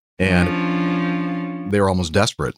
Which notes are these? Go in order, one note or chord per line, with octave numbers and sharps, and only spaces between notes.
F3 C#4 D4